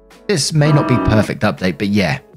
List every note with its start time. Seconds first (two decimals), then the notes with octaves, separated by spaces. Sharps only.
0.63 D#1 E3 G3 D#4
0.93 F#2